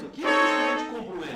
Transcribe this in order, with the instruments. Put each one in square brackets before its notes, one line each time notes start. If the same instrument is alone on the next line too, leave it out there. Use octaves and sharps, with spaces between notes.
[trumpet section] C4 C#5 [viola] D#4 A4